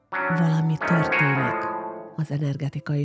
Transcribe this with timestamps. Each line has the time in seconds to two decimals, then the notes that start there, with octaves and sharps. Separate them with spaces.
0.12 F#3 C#4 D4
0.81 G#2 C3 D#3 F3 A3 C#4
1.11 F#4 A#4 C5 C#5 F#5 G#5
1.36 A2 F3 G#3